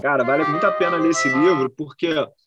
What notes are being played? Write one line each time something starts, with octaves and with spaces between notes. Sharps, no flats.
F4
G4
D#5
D#5
G4
C5
E5
F3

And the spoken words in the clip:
Cara, vale muito a pena ler esse livro, porque